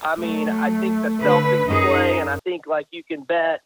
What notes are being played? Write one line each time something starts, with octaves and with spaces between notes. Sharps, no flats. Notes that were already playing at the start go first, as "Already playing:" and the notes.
F#3 A3
D3 B4
F#2 D#4 G#4